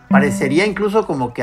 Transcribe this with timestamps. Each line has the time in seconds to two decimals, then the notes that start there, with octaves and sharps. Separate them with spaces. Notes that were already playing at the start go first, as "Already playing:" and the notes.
0.11 G3